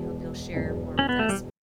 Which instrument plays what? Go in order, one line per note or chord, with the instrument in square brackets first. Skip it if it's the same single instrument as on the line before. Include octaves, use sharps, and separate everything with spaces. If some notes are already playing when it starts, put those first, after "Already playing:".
Already playing: [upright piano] E1 E2 B2
E1 E2 B2
[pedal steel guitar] C#4
B3
A3
G3